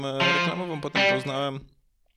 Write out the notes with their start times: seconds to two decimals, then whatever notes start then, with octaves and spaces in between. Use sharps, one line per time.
0.21 F3
0.97 G3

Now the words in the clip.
reklamową, potem poznałem E,